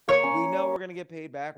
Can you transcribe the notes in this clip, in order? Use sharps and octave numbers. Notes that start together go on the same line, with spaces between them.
A#3 C#5
C#4